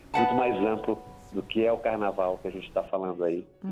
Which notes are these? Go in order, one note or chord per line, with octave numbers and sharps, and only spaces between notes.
B3 B4 F#5 A5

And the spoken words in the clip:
muito mais amplo do que é o carnaval que a gente está falando aí uhum.